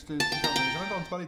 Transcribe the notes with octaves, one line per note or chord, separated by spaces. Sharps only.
A5
G5
A#5
G5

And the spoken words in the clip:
j'en avais jamais entendu parler.